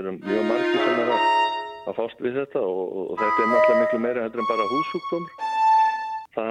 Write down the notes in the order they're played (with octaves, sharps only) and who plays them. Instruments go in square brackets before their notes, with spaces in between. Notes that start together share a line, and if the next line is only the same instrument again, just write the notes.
[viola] D#4 F4
[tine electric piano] G#4 C#5 E5
[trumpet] A#5
[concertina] E4 G#4 B5
[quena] D#5
[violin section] C#6
A5